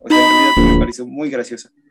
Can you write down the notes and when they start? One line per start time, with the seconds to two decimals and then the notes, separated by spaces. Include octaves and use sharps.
0.10 D#4 B5
0.57 D1 A#1